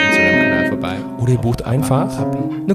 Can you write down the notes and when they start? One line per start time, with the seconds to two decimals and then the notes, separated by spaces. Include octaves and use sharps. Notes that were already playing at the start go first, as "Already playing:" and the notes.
Already playing: C#4 D#4
0.09 G#3
0.12 F#3
0.33 C3
1.77 C3
1.98 C3
2.18 C#3
2.38 D#3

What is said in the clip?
Instagram-Kanal vorbei. Oder ihr bucht einfach eine